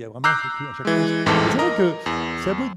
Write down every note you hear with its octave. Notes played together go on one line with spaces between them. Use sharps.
A#5 D6 E6 F#6 G6 C7
E3 G#3
A1 F2 G#2 E3 A4 D6
A#4 D#5 A#5
E2